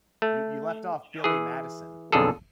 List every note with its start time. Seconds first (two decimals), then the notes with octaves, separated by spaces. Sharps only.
0.22 A3
1.24 E3 G#4
2.12 B1 F2 D3 G#4 A4